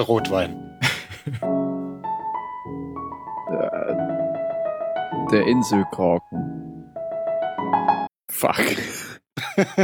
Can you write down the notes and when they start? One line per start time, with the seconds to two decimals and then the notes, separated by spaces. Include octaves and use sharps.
0.19 E1 D#2 C#3 F#3 F#5
1.42 C#2 C#3 F#3 E5
2.04 A5
2.19 A5
2.34 B5
2.65 E1 E2 C#3
2.96 C#6
3.12 B5
3.27 A5
3.37 B5
3.47 E5
3.58 E5
3.73 D#5
3.88 G#1 F#2 E3 E5
3.99 F#5
4.09 E5
4.19 E5
4.35 E5
4.50 E5
4.65 D#5
4.80 E5
4.96 F#5
5.11 E1 D#2 C#3 E3 A5
5.27 C#6
5.43 B5
5.52 A5
5.63 B5
5.73 G#5
6.35 D#2 C#3 E3 F#5
6.96 E5
7.12 E5
7.27 E5
7.42 F#5
7.58 A1 G#2 F#3 B5
7.73 G#5
7.88 G#5